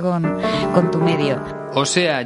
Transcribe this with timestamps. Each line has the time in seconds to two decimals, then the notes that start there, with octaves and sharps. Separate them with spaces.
0.24 F#2 D4
0.43 A3
0.53 D3
0.62 G3
0.82 F#2 F#3
1.01 G3
1.12 D3
1.21 G#3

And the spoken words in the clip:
con, con tu medio. O sea,